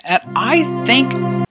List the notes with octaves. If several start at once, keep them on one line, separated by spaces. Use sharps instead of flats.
C3 G3 F4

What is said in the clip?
And I think